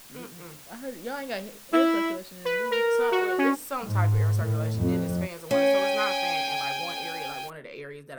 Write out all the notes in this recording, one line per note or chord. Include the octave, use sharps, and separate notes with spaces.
E4
B4
A#4
F#4
C#4
G#2
A2
F2
C#4 G5 G#5